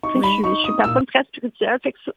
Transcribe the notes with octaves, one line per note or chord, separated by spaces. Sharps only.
D#4 C#6
B5
D#4 C#6
D#6
A#2 E6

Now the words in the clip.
Je, suis une personne très spirituelle, fait que